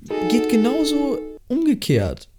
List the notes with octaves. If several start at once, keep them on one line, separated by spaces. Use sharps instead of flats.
D#4 F#4 G#4 A4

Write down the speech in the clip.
geht genauso umgekehrt.